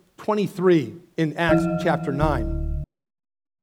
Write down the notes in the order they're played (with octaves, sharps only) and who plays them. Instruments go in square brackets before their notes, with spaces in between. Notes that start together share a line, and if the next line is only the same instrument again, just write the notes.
[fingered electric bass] E3 F3 [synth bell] E4 D#5
[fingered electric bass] D1 D3